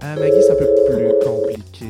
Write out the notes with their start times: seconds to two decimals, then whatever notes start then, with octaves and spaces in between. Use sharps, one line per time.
0.16 E4 G#4 A4 C5 C#5